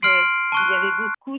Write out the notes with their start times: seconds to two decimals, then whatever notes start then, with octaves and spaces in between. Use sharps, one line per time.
0.02 C6 F6 C7 D7
0.52 A5 C#6 F#6